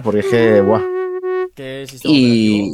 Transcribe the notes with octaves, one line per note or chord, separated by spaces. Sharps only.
G4
F#4
E4
F#4
F#4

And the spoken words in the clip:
Porque es que, buah. ¿Qué sistema y...